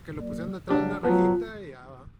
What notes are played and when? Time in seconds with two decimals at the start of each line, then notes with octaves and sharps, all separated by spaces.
0.19 F#3 A#3 D5
0.69 F#1 F#3 D4 G4
1.03 F3 F#3 B3 F4